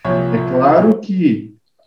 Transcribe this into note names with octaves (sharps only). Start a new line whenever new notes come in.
C2 A#2 F3 C#5
A#2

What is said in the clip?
É claro que,